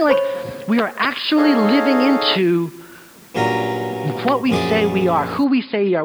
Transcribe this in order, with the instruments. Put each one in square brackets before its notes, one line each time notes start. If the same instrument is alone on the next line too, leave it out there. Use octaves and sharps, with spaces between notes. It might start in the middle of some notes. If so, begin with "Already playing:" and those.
[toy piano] C5 C#5 B5 C#6
[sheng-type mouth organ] D#4 G#4 A4 C#5 D#5 F5
[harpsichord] G2 A#2 F#3 C#4 A#5
A#1 F#2 G#4 D5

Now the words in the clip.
Like, we are actually living into what we say we are, who we say we are.